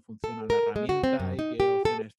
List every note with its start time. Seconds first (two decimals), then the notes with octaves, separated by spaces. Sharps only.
0.24 A4
0.50 A#4
0.76 G#3
0.89 F#4
1.04 C4
1.20 F#2
1.39 D#4
1.60 G4
1.85 A4